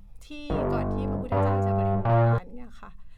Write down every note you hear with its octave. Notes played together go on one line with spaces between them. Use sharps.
G1
G2
A#2